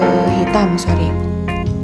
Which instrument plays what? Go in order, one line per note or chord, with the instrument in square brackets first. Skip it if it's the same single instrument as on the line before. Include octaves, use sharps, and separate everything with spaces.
[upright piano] C2 F4 A4 A#4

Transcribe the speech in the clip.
hitam, sorry.